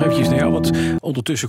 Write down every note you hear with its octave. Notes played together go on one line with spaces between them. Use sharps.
E3 D5
E2
E2
E2